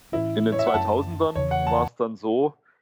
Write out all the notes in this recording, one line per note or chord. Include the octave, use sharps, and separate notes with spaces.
A2 E3 C#4 E4
C#5
E5
F#5
F#2 F#3 A3 C#4 A5
E2 C#3 E3 C#5
F#5
A5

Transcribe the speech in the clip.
in den 2000ern war es dann so,